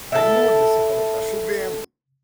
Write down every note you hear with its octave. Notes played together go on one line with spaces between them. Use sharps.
E4 A4